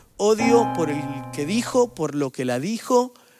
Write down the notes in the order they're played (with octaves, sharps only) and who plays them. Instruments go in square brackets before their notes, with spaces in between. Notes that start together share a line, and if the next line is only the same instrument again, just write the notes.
[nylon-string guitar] B2 C4 G#5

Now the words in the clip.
odio por el que dijo, por lo que la dijo,